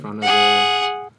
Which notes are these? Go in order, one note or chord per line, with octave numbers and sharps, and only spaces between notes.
G#4 F#5